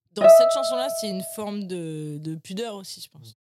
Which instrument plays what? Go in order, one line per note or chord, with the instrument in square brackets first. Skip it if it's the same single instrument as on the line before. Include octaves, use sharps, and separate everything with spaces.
[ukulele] D#5 E5